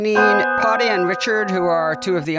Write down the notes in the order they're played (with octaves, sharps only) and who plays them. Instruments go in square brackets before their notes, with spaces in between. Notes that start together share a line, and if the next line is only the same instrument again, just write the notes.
[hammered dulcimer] B3 C5 G#5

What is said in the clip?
mean, Claudia and Richard, who are two of the